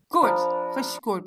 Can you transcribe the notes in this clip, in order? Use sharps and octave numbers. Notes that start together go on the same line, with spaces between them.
F3 D4 A#4 B5